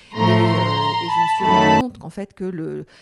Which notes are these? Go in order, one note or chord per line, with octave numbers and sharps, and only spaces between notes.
A2 F3 A3 A#5 C6
A#5 C6
A5 B5
F#2 D#3 F#3 A3 A5 B5